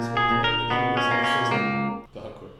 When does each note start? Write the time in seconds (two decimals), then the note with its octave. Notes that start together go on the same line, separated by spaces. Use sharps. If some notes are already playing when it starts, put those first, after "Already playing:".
Already playing: A#2 A#3
0.17 G#4
0.31 A#2
0.44 A#4
0.70 B2 B3
0.97 C#4
1.11 A#3
1.24 C#4
1.51 C#2 A#3